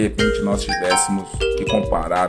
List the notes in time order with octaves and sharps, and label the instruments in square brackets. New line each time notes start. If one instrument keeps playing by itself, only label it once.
[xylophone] G#4 A#4 F6 G6 A#6 C7
G5 G6 G#6 A#6
F#5 G5 A#5 C6 E6 G6
G4 A#4 E7
C#5 B5 D#7 E7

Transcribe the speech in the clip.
repente nós tivéssemos que comparar